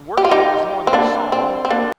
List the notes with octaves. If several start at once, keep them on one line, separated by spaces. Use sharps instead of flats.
G4
F4
D#4 G4
C4
A#3 D4
C4
C4
A#3 D4